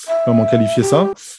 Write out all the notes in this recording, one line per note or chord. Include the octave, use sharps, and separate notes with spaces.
E5
G4